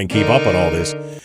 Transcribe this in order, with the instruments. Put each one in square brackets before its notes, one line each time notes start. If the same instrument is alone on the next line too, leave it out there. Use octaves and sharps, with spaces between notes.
[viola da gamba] D3 D#4 A#4